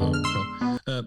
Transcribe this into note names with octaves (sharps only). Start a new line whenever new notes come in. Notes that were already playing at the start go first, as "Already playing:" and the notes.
Already playing: F2 D3 G#3 B3 D4
F6
C6 E6
B2 B3